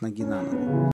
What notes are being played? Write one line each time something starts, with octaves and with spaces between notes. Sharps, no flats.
C#4
B3
C#3
E3